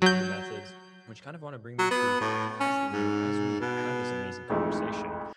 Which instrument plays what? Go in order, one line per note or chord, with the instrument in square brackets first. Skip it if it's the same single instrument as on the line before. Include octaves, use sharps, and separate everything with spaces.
[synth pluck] F#3 G6
[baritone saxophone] F#3
B3
A2
C#4
G#2
B2
[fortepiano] B1 F2 G#2 E3 A3 D#4